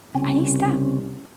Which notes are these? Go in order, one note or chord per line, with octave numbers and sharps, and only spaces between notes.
C2 C#3 C4 C#4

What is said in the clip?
Ahí está.